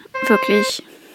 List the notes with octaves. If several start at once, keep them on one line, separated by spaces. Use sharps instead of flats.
C5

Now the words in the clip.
wirklich